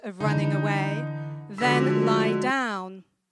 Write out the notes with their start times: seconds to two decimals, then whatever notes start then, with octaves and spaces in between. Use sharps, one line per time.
0.20 D3 E3 D#4
1.58 D3 F3 G#3 F#4 D6 E6 A#6 B6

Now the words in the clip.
of running away? Then lie down.